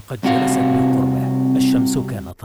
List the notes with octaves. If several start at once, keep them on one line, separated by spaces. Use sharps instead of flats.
C2 C3 F#4 F5